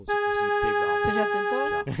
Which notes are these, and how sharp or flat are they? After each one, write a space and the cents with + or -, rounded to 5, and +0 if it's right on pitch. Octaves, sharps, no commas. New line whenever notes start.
G#4 -15 G#5 +0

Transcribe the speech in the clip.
você conseguir pegar um. Você já tentou? Já.